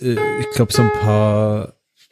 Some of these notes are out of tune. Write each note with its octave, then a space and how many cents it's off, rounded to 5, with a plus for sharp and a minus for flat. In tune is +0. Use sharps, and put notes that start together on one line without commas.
G#4 +35
G#4 +20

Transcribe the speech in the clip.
äh, ich glaube so ein paar